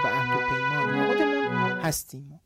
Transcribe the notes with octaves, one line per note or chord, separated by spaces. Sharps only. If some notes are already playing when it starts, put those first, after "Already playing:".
Already playing: B4
B2 B3
C#3 G#3 B3 G#4
B2 F#3 B3 B4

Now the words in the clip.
به عهد و پیمان خودمون هستیم